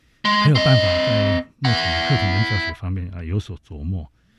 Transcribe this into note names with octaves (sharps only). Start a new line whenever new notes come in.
G#3
C4 D#5
E4 F#5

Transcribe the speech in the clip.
才有办法在目前的课程跟教学方面啊有所琢磨。